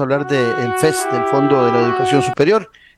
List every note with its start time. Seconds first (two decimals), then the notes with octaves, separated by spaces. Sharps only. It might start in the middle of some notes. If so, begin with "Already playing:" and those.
0.16 F#4
0.98 E4 G4
1.81 F#4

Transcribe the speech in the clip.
a hablar del FES, del Fondo de la Educación Superior,